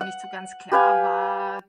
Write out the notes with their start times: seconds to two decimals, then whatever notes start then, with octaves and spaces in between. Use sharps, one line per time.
0.01 F#5
0.72 G4 B4 F5 G#5